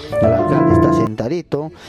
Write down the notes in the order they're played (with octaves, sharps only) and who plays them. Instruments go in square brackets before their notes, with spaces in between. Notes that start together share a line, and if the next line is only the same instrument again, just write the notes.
[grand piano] D5
G2 E5
F4
D3 F3
E4
G2 F4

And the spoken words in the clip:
el alcalde está sentadito,